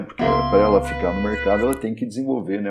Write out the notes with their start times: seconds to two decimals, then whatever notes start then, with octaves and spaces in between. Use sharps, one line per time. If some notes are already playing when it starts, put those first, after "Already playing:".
0.19 C#2 C#3 A#3 B3 E5 C6
0.84 B4